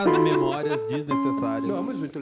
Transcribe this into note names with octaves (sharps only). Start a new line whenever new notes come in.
D#4 F4 F#4 A4 B5 C6
A4
C#4 C6